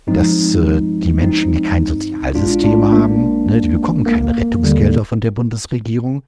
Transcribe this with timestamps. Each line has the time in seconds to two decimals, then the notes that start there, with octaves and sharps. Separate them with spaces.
0.07 G2 F3 G#3 C4 D#4
1.21 C4 D#4
2.35 A#1 A#2 G#3 D4 F4
2.64 D4 F4
2.92 A#3 D4
4.06 A#3
4.63 D#2 D3 G3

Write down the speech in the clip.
dass äh, die Menschen, kein Sozialsystem haben, ne, die bekommen keine Rettungsgelder von der Bundesregierung,